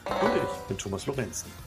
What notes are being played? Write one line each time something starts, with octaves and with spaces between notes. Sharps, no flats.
F#3 G3 C4 G4 B4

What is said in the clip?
Und ich bin Thomas Lorenzen.